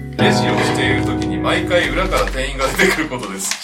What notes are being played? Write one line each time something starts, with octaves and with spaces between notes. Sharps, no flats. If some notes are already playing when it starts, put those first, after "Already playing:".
G#2 B2 D#3